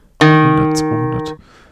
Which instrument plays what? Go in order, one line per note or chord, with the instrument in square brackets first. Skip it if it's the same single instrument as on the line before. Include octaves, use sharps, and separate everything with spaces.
[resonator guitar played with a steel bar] D#3